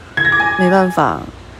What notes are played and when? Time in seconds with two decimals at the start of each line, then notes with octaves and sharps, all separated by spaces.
0.17 G#6
0.25 A#6
0.32 D6
0.40 G#5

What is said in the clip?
没办法